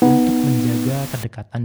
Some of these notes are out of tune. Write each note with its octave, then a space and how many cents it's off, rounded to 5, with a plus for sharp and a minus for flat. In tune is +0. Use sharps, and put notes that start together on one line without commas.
B3 +0 D#4 +0